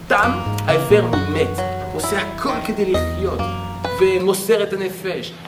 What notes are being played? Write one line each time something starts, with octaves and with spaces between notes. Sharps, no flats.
F#2 A#3
G#2
C#3 A#3
A#2
F#2 F#4
F#3
E4
D#3
E2 D#5
F#2 A#3
B4